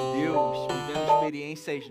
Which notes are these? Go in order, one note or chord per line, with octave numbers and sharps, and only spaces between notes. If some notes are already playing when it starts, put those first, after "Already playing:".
Already playing: C3 C4
A4 D5 A5
D3 D4 F4
D#3 D#4
A4 D5 A5